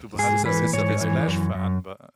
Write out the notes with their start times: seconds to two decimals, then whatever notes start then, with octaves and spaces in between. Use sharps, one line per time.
0.18 G#2 G#4
0.45 E3 B4
0.73 G#2 C#5
1.01 E3
1.28 F#2
1.55 F#2